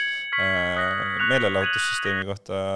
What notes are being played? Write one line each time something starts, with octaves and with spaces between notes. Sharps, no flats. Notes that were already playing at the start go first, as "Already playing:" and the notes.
Already playing: G#6 C#7 F#7
C#6 F6 B6 F#7
D#6 F#6 A#6
C#6 F#6 C#7 F7
G#6 D#7 F#7
F#6 A#6